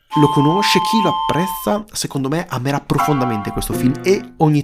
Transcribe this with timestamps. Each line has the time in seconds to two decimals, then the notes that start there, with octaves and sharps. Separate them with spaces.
0.12 A5 C6
2.98 F5 G5 B5 C#6 E6
3.72 B2 F3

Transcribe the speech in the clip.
lo conosce, chi lo apprezza, secondo me amerà profondamente questo film e ogni